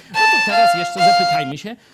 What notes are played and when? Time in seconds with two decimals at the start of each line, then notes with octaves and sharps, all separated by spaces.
0.14 A5
0.51 F5
0.98 F5